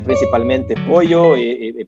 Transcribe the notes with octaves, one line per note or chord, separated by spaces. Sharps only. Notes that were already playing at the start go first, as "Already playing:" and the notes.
Already playing: E2 G#2
D5
C#5
D3 F#3
E3 G#3
B4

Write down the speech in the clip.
principalmente pollo y